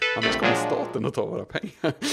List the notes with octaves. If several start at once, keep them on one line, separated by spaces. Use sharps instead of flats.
A4 B4
A#1 C3 A3 B5
A#2 F3 F#3 G#3 D4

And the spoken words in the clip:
Annars kommer staten att ta våra pengar.